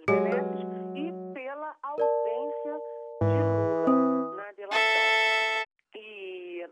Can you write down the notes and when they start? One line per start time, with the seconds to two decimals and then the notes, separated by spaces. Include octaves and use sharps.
0.08 F#3 G#3 G4
0.32 B4
1.98 A#4 D5 A5
3.21 G#2 E3
3.87 C4 D#6
4.72 A4 E5